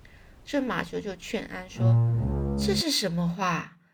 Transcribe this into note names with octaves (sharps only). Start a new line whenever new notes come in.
A#2
C#2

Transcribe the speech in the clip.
这马修就劝安说：“这是什么话？